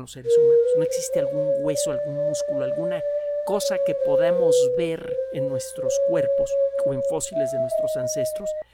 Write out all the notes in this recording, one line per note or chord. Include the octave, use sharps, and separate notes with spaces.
A#4
B4
B4
C5
C#5
C#5
C#5
D5
C#5
C5
B4
B4
C5
C5
C#5
E5
D#5